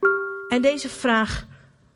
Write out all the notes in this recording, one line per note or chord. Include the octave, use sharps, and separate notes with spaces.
G4 F6